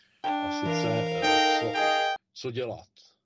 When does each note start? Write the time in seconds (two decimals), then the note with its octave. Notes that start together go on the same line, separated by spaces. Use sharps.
0.24 D4 G5
0.66 E3 A#4 F5
1.23 D#4 A4 D#5 G5
1.75 G#4 D#5 G5